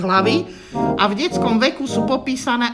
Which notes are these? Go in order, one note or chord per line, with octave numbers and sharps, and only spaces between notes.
A2 F#3 A3 C#4
D2 C3 D#3 G3 A#3
E2 C#3 F#3 A#3
G#2 D#3 G3 A#3 D#4